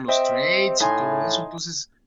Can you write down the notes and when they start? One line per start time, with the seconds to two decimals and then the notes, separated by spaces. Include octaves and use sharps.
0.08 C4 D#5 E5 G5
0.80 A2 D#4 G#5 C6